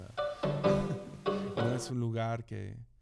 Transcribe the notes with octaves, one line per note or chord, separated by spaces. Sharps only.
D5 F#5
B1 D3 A5
D3 F3 G3 B3 D4
G2 G#3 F#4
C#2 A#2 A#4 F#5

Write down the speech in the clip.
Ah. no es un lugar que,